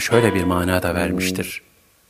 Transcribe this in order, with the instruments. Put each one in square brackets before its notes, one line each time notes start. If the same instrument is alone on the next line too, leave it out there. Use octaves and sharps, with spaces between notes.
[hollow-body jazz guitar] A#3 E4 B4
[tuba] F#2